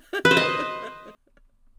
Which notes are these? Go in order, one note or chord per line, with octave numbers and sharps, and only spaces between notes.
B4
C5
D#5